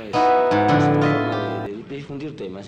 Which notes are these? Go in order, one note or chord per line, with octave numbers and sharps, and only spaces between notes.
B3 D#4 E4 F#4
G#2
F2 A2 D3
F4 D#5 E5
G4